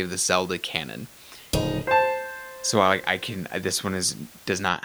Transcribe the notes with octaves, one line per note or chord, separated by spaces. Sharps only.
D1 C#3 F3 D#4
C5 A5